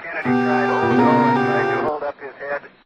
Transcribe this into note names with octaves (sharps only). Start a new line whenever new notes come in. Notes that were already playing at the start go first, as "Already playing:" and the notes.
B2 G4
A#2
B2
C#3 A#4
G4